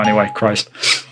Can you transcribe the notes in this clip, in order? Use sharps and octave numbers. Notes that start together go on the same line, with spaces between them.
G#5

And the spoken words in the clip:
Anyway, Christ.